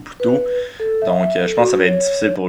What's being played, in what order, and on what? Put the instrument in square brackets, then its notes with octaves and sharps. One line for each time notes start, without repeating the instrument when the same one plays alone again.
[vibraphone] B4
A4
E5
A4
F#4
C#5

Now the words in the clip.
plus tôt. Donc, je pense que ça va être difficile pour